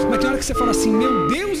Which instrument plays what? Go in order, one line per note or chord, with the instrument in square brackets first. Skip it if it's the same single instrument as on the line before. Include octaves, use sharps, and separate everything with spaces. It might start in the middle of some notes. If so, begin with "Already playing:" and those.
Already playing: [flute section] D4 G4 C5
E6
F6
C#4 E4 A4 D#6
D6
D#6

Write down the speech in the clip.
mas tem hora que você fala assim: Meu Deus